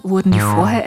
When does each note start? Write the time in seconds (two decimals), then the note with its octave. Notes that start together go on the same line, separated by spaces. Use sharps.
0.32 G#2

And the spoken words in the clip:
wurden die vorher